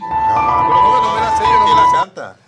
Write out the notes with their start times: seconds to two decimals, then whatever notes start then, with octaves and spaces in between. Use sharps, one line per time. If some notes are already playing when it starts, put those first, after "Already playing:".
Already playing: A5 B5
0.11 A5
0.37 D6
0.49 B5
0.60 A5
0.72 B5
1.17 A5
1.37 A5
1.45 B5
1.71 B5